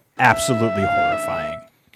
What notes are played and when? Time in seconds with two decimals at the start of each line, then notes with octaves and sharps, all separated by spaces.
0.22 E5
0.81 F5
1.12 E5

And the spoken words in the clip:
absolutely horrifying.